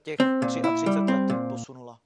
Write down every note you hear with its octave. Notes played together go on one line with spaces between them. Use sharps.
C4
A#2
E4
G3
C4
A#2